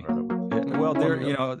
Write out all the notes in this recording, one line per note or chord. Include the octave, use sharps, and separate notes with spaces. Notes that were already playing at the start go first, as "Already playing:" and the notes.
F#3 A#3
F#3 A#3
A#3 C#4
A#3 C#4
C#4 E4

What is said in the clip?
Bernabel. eh, well, there you up.